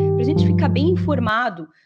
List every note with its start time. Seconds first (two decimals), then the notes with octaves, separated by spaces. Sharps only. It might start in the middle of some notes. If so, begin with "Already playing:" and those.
Already playing: G2 D#3 G4
0.36 G2 F3